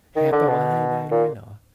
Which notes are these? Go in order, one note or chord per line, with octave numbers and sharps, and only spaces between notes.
D#3
D3
B2
A#2